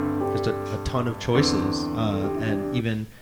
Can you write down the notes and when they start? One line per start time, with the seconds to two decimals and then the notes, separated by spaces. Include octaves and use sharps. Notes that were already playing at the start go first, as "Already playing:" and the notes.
Already playing: G2 D3 A3 C4
0.20 D4 G4
1.35 E2 D3 C4
2.12 A4
2.24 G4
2.34 E4
2.46 D4 G4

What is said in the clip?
just a, a ton of choices, uh, and even